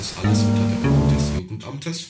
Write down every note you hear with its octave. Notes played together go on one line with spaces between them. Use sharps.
G#2 G3 A#3
D2 C#3